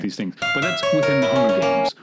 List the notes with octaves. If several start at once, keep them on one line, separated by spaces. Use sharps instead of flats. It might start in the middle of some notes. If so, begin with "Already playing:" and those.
F5
E5
C#5
A#4
E4
C#4
C#4
A#3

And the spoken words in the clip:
these things, but that's within the Hunger Games.